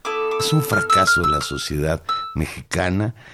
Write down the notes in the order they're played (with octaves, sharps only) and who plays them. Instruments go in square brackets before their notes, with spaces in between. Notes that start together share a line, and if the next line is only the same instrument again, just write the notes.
[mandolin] B3 E4 A4 D6
D6
E6
F6
E6
F6
E6
F6
E6